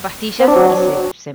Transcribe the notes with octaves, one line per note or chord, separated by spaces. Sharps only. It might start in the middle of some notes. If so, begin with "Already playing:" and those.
C4
D4
F#3